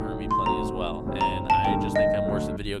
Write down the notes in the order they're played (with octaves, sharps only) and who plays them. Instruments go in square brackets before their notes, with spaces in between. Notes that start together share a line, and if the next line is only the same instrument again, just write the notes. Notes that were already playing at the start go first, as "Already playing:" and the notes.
Already playing: [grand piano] A1 A2 F#3 A3 D#4
[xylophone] C6
[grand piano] A2 F#3 C4 D#4 F#4 [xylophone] A#5
[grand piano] G1 F#2 D#3 G3 C4
[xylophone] A#5
A5
[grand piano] G2 D3 G3 A#3 D#4 [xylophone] G5
[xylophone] D#5
[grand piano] D2 D3 F#3 A3